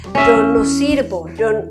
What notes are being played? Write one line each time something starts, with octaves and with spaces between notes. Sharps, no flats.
C#4 E5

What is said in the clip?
yo no sirvo, yo